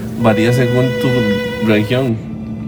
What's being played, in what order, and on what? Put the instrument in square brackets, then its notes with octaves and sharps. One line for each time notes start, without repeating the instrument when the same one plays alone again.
[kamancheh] B4